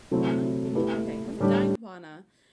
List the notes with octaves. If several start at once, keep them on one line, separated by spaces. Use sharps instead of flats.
C3 F#3 A3 C4 E4
A3 E4 G4 B4
A2 G3 D4 G4